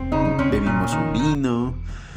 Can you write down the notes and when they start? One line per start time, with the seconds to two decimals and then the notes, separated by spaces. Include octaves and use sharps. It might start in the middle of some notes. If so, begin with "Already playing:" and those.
Already playing: C4
0.12 C#3 D#4
0.39 C4 C#4
0.66 A#2
0.92 D#3
1.19 D#3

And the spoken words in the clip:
bebimos un vino.